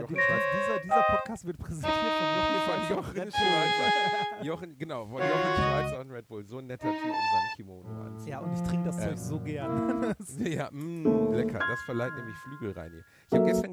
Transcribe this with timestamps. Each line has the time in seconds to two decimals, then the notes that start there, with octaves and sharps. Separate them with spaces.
0.16 C5 C#5 A#6 D7
0.91 C5 D#5 G5
1.84 D#4
3.34 G#4 G#5
5.20 D#3 F4 F#4 C#5
5.59 C#2 D#5
6.83 D#4
7.14 A5
7.84 A2
8.38 F3
9.13 F#2 A#2
9.61 A#3 E4
11.05 D#2 A3
11.60 C6 F6 G#6
13.32 F#3 A#3 A4 A#4 E5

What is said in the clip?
Jochen Die, die, Schweizer, dieser, dieser Podcast wird präsentiert von Jochen von Schweizer. Jochen Red Bull. Schweizer. Jochen, genau, von Jochen Schweizer und Red Bull. So ein netter Typ in seinem Kimono anziehen. Ja, und ich trinke das Ähm, Zeug so gern. Ja, mh, lecker. Das verleiht nämlich Flügel hier. Ich habe gestern